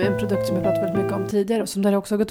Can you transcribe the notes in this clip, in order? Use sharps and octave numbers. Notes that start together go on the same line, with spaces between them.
A2 B4
C5
E3
E5
A2 G4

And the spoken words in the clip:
en produkt som jag pratat väldigt mycket om tidigare och som där också har gått